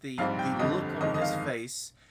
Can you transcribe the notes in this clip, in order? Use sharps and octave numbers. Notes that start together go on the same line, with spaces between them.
A#1 G#2 G3 C4 F5
G5
G1 F2 D3 G3 D#5
G1 F2 D#3 G#3 D#5
D#5
F5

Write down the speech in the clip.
the the look on his face